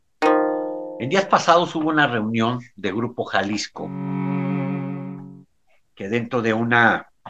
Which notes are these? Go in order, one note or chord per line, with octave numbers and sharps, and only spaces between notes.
D#3 F3
C#3 F#3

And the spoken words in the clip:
en días pasados hubo una reunión de Grupo Jalisco, que dentro de una